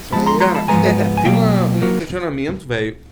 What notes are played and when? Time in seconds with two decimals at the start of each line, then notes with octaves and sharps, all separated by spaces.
0.12 G#2 F3 G#3 B3 A5 B5
0.26 A#5 C6
0.40 A#5 C6
0.54 A5 B5
0.68 G#2 F3 G#3 B3 G#5 A#5
1.17 G#5
1.25 B2 F#3 A#3 F5 G5
1.82 F#3 A#3